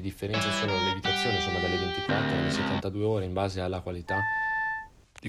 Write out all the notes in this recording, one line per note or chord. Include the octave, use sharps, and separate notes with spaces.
E3 G3 C#5 E5
A#4
G3 G4 F#5
D2 C4 G4 A#4
C#2
A5